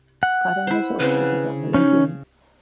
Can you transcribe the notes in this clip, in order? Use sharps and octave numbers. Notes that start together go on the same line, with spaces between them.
F#5
E4 C5
C#3 C4 B4
C#4 D#4